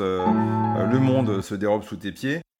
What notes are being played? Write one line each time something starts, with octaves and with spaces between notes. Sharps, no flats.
G#5
A2 F#3 A3 A5
A5
G#5
E5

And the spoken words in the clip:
Euh, le monde se dérobe sous tes pieds.